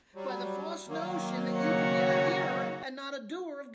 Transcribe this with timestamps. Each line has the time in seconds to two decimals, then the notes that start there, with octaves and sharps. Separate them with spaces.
0.15 F#3 G3
0.88 D#3 F#3 A#3
1.55 C#3 F#4 C#5